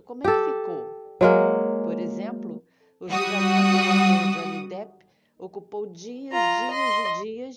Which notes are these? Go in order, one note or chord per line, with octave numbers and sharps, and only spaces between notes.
G4 A4
F#3 G#3 A#3
G3 F#4 D#6
F4 A#5
D#5 C6